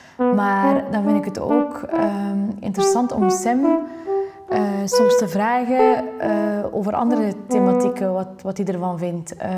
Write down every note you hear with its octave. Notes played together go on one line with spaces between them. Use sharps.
B3
C#4
D4
D4
E4
G4
F#4
E4
G4
F#4
B4
A4
E4
D4
B3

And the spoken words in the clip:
Maar dan vind ik het ook um, interessant om Sam uh, soms te vragen uh, over andere thematieken, wat, wat hij ervan vindt.